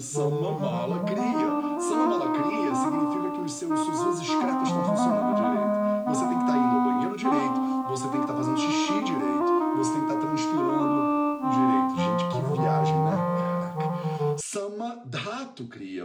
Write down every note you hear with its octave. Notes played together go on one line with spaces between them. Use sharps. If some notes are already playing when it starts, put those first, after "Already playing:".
D3
D3
D#3
G3
D#3
F3
F3
G#3
B3
D#4
D4
D4
F4
D#4
F4
D#4
D4
D4
C4
D#4
D4
D#4
D#4
F4
D#4
B3
C4
F3
G#3
B3
G#3
B3
G#3
B3
G#3
B3
C4
B3
C4
D4
C4
C4
C4
D4
D4
D#4
D4
D#4
D4
C4
D4
F4
D#4
F4
D#4
D4
C4
F3
B2
C3
D3
D#3
G3
F3
D#3
F3
D#3
D3